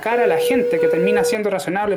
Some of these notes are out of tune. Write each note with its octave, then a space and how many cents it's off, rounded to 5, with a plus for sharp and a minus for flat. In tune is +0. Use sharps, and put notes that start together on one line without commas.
B4 -25
B4 -40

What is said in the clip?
cara a la gente que termina siendo razonable?